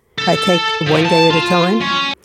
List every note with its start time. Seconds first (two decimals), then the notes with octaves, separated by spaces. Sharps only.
0.18 A4
0.87 F3
1.05 A5
1.30 F4
1.81 C#4